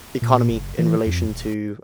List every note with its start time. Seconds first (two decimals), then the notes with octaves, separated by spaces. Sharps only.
0.22 A#2
0.50 F#1
0.79 E3
1.06 F2
1.29 D#1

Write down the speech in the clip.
economy in relation to